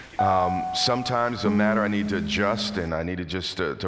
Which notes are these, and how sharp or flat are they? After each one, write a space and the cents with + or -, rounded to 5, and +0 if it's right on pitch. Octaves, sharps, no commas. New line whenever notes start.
F#5 +5
G#3 +5